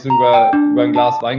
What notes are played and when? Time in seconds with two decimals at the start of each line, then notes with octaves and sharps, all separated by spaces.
0.10 A#5
0.34 G5
0.53 D4
0.96 A5